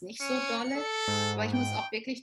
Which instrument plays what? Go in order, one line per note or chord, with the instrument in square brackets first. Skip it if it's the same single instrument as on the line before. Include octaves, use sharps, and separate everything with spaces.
[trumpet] C#4 [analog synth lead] C#7
[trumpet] A4
[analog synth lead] G#2
[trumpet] G5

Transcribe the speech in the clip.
nicht so dolle. Aber ich muss auch wirklich